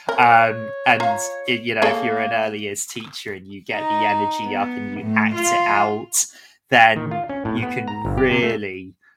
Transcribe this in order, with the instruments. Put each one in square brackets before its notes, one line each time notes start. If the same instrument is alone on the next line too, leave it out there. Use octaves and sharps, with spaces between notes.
[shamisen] A#4 [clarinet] C#5
[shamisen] F4 F5 A#5
[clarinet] A#3 [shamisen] G#4 A4 C#5
[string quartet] D#4
B3
A2
F4
[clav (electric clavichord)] D#3
F4
C#4
A2
B3
A#5
G1
G4
C3
A3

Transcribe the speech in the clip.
Um, and it, you know, if you're an early years teacher and you get the energy up and you act it out, then you can really,